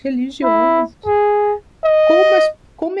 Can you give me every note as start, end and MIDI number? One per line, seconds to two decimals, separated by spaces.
0.43 0.82 64
1.06 1.54 68
1.85 2.48 75